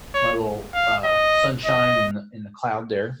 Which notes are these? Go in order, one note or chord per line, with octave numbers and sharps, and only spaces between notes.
C#5
F5
D#5
D#5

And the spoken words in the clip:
my little uh, sunshine in the in the cloud there.